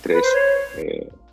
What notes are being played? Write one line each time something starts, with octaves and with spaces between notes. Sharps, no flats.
B4
C5
C#5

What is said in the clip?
tres, eh,